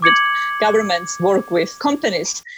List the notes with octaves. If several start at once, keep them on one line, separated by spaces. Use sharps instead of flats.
D6 G#6 C#7 F#7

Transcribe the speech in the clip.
with governments, work with companies,